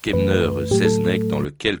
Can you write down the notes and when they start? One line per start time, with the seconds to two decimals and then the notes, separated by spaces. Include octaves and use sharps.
0.13 F#2 E3 A3 B4
0.71 A2 F#3 A3 G4
0.85 A4